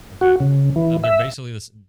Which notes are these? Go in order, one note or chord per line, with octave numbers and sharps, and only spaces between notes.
F#4
C#3
E3
E5